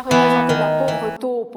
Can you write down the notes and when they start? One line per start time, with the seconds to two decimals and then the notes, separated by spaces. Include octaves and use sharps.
0.11 E3 B3
0.49 D#3
0.88 E3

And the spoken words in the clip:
représenté la pauvre taupe,